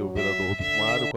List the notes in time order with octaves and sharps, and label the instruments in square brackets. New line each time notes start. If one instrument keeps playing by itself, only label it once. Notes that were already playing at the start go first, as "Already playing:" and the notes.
Already playing: [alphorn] F#3
[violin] E5
[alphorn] D3 [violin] E5